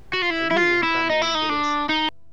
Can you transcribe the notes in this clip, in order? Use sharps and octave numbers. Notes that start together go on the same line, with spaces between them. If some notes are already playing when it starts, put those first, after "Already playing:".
F#4
F4
E4
E4
F4
E4
D#4
E4
D#4
D4
D#4